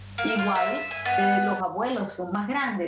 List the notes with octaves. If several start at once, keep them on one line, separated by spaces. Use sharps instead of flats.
A#3
F4
E5
G#5
B3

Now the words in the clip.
Igual eh, los abuelos son más grandes.